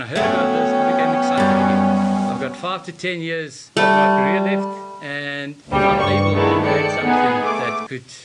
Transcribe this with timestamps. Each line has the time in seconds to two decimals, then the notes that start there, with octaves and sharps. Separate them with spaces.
0.15 F#3 A3 B3 C#4 G5
1.37 F#2 G3
3.77 G3 A3
5.68 D2 A#2 C#3 G3
6.00 G2 C#6
6.33 D#3 A3 B3 D4 E4 G#4
6.63 G#3 A4 D5 G5 C#7
7.02 B3 D#4 G#4
7.44 A3 D6